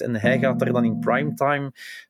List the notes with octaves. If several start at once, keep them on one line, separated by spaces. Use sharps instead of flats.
B2 E3 G#3 A#3